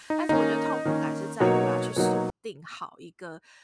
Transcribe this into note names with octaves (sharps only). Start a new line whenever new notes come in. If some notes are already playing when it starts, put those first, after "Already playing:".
D#4
D#3 A#3 C#4 D#4
D#3 A#3 C#4
B2 F#3 A#3 D#4 F#4 C#5
B2 F#3 A#3 D#4 F#4